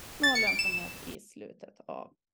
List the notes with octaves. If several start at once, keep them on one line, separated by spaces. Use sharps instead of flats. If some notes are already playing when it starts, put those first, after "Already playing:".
A6
C#7
D7
E7